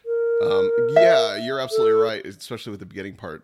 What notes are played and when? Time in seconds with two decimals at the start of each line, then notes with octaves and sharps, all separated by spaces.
0.06 A#4
0.96 E5
1.72 A4